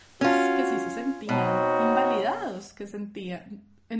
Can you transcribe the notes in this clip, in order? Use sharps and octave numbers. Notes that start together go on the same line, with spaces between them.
C#4 F4 F#4
B2 C4 D#4 F#4 C#5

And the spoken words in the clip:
pues que sí se sentían invalidados, que sentían